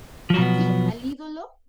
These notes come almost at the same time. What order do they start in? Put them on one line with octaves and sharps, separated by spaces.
F3 F#3 B2 B3